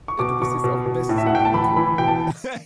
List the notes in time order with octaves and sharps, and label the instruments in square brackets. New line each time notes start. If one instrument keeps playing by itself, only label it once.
[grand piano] C#6
B2 D6
B2 C#6
B2
B2
A2
E5
F#5
A2 G5
A5
E3 B5
E3 B5
B2 G5
A5